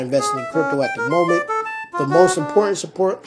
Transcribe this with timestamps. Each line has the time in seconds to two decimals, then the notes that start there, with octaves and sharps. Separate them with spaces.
0.19 G#4
0.36 E5
0.54 C#4
0.82 G5
0.98 A#4
1.10 C6
1.28 D5
1.49 A4
1.65 A5
1.93 F4
2.11 F#4
2.39 D4